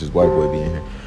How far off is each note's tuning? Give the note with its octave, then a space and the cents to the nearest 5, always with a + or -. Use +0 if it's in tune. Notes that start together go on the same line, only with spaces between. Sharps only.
G4 -45 C5 +10 A5 +0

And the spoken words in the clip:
This white boy being here.